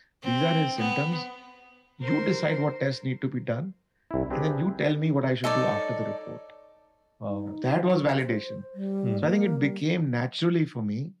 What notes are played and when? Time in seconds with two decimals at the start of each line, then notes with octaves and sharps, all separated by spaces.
0.23 C4
0.77 B3
2.02 A#4 C5
4.11 C2 E4
4.30 C4 D4 G4 G#4 B4
5.44 D#4 A4 C#5 D5
7.27 D#4
8.04 C5
8.75 G3
9.21 A#3
9.60 G3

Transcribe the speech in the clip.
these are his symptoms. You decide what tests need to be done, and then you tell me what I should do after the report. Wow. That was validation. Mm. So I think it became naturally for me.